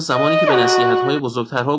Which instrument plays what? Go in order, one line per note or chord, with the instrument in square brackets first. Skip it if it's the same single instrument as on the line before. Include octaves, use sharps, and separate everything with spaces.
[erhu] D#5
F#4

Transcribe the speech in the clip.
زمانی که به نصیحت های بزرگترها